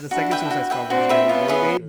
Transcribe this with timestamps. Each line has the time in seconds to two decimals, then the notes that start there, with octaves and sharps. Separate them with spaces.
0.11 D4 E4 F#4
0.31 B4 E5 G5
0.51 F#4
0.70 B4 E5 G5
0.89 C4 D4 F#4
1.09 B4 E5 G5
1.29 B3 C#4 F4
1.48 G#4 B4 E5